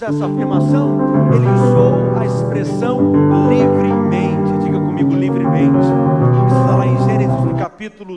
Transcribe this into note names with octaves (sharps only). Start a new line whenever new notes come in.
D3
G3
C4
D2
D3
G3
C4
D2
B2
G3
B3
E2
B2
G3
B3
E2
D3
G3
B3
G2
D3
G3
B3
G2
G3
A#3
D#3
D#3
G3
A#3
D#3
D#3
C#3
F#3
A#3
D#2
C#3
F#3
A#3
D#2
B2
G3
C4
C2
B2
G3
C4
C2
E3